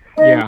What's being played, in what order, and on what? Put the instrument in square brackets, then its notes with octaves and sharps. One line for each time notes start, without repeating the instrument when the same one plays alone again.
[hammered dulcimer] D#4 [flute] D#5